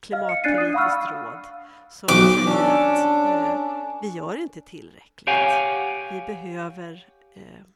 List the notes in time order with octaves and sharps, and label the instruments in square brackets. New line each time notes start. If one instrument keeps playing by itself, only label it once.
[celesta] D#5 F5 F6
C#7
D4 D5 F#6 A6 C7 D#7
D#6 F#6
F5 F#5 B5 C#6 E6 F6
[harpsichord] B1 [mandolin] D6
[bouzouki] C#4 A4 [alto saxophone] D4
[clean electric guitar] G4 C#5 F5 F#5 G#5